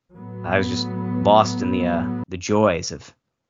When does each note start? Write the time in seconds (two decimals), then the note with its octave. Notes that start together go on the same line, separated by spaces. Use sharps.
0.15 A2 F#3 B3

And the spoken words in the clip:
I was just lost in the uh the joys of